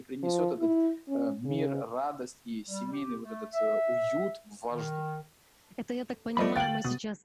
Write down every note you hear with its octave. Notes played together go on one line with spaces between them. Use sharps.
F3
E4
C#4
C#3
G3
G4
A3
E5
D#3
F3 A3 D5 D#5 B5
D2 F5 G5 A6 F#7
B2 D#6